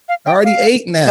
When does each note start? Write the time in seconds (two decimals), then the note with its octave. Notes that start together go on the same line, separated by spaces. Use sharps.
0.09 F5
0.26 G5
0.44 F5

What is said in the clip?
I already ate now.